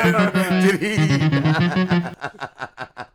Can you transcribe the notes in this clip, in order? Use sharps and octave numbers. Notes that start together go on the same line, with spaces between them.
F3
F#3
F#3
F#3
D#3
C#3
D#3
C#3
D#3
F3
F#3
F3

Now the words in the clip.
Did he not?